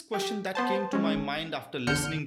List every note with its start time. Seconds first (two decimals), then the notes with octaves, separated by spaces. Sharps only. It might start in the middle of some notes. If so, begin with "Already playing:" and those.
0.14 G4
0.55 B3 C5 A5
0.93 G#3 C#4
1.87 A#1 E2 D3 F6 G6 C#7